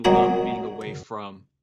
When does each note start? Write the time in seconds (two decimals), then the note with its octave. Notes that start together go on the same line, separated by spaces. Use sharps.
0.05 F#3 G#3 C4 F#4 G#4 A#4